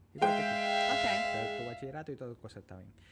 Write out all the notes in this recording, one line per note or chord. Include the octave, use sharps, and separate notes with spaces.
G#3 E5 F5 G5